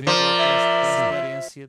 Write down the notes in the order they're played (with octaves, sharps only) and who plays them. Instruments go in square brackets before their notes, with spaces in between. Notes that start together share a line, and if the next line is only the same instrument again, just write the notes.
[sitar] F3 [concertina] A#4 D5
[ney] E5